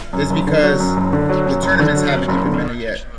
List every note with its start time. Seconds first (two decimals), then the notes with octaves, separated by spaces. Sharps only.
0.13 F#2
0.30 F#1
0.47 D3
0.63 F#3
0.80 F#2
0.97 F#1
1.13 D3
1.29 F#3
1.46 F#2
1.63 F#1
1.80 D3
1.96 F#3
2.12 F#2
2.28 F#1
2.45 D3